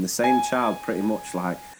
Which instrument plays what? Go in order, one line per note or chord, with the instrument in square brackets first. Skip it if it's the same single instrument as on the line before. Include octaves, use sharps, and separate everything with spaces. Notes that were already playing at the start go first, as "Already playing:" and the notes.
[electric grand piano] G#5